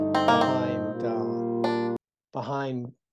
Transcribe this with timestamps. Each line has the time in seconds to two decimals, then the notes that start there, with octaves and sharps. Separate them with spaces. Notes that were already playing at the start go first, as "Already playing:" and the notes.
Already playing: G2 D3 A3 D#4
0.15 C4
0.28 A#3
0.41 C4
0.89 A#2 G3 A#3 F4
1.64 D4